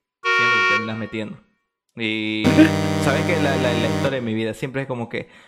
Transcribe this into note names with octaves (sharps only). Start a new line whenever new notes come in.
F#4 A#4
G2 D#3